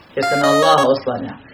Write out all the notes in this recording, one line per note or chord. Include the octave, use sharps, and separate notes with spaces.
F5
D#5
C#5
C#5